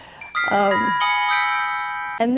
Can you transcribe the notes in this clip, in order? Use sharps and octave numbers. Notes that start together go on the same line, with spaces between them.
D7
D#6 F6 B6 C7
B5 G#6 A#6 B6
G#5 D#6 C#7 F#7 G7
D#6 E6 G6 B6 D7